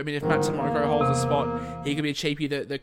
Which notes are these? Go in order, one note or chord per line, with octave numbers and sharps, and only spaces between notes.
G1 G#2 D#3
E2 A#3
C3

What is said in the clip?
I mean, if Matt Timoko holds a spot, he could be a cheapie that, that